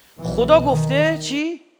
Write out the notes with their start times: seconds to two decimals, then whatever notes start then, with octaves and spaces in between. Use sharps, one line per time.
0.19 B1 B2 E3
0.68 D#3